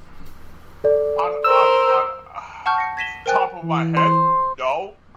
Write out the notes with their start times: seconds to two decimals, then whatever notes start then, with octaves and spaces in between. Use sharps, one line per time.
0.84 A4 D5
1.44 A#4 C5 E6
2.66 F#5 A5 C#6 F6 G6
2.78 A#6 C#7
2.97 G#6 A#6 B6 D#7 E7 G7
3.26 A#4 C5 G5 G#5 F#6 A6
3.63 E3
3.97 C5